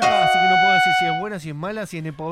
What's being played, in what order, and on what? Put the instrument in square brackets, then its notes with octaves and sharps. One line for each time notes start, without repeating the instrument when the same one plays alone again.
[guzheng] F#4 D#5 F5 [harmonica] F#5